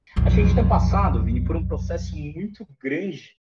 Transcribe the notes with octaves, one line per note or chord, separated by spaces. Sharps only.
B1 F2